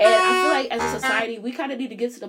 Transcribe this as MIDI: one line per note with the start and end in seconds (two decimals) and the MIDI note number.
0.04 0.56 66
0.78 0.95 39
1.03 1.20 60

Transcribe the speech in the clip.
And I feel like as a society we kind of need to get to the